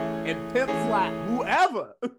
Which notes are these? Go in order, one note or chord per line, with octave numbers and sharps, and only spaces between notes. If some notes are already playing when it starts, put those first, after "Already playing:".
Already playing: E3 A3 C#4 G#4
E3 A3 C#4 G#4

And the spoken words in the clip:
and pimp slap whoever